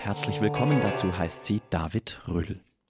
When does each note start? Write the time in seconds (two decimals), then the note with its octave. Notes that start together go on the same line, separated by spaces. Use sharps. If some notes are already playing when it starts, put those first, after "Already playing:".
Already playing: A#3 C4
0.08 D3
0.55 B3 C#4
0.71 B3 C#4
0.81 B2
0.87 C3 C4 D4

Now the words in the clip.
Herzlich willkommen. Dazu heißt sie David Rüll.